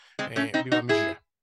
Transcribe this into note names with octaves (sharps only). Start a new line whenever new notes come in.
G#3 C4
A3 C#4
C4 D#4
D#4 F#4
E4 G#4